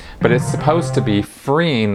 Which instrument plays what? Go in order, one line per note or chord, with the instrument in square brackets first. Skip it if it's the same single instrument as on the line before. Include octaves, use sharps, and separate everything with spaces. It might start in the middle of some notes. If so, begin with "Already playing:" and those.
[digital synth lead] F3
D3
A#2
F3
C3